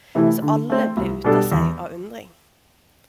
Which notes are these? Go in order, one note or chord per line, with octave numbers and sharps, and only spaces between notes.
C3 E3 A3 E4
D3
A3 C4
C2
B2 G3 D4 A4
E2